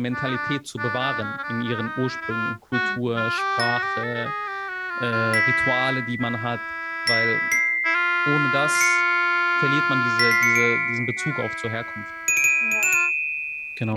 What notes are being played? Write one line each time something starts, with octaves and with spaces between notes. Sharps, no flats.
D4
D#4
D4
D4
D4
C#4
C#4
D4
D4
D#4
D4
D#4
E4
E4
F4
F#4
F4
G4
F#4 A#6
G4
A4
A4
G#4
G4
F#4
F4
F4
E4 B6
E4
B6
C7
E4
F4
C7
C#7
B6
C7
C#7
D7
F#4
F4
E4
D#7
D7
D#7
D#7
F#4 E7
F4 D#7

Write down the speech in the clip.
Mentalität zu bewahren in ihren Ursprüngen, Kultur, mhm. Sprache, äh, Rituale, die man hat, weil ohne das verliert man diese, diese, diesen Bezug auf zur Herkunft. Ja. Genau.